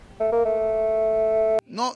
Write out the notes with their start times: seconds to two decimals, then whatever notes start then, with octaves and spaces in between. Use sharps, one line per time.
0.20 A3
0.32 A#3
0.45 A3